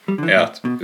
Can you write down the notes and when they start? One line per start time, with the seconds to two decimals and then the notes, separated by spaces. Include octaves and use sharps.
0.08 G3
0.18 D3
0.23 E3
0.36 A2
0.65 B2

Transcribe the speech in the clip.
är att